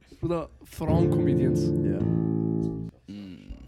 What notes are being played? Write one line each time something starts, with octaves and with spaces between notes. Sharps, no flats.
E2 A2 D3 F3
A1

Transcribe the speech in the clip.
Bruder, Frauen-Comedians. Ja. Mm.